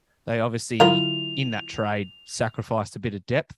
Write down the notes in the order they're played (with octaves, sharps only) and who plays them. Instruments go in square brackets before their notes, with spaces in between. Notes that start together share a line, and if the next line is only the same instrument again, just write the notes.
[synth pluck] D3 F#3 F4 [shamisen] E4 A#4 F5 [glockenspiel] F7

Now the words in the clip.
They obviously, in that trade, sacrificed a bit of depth.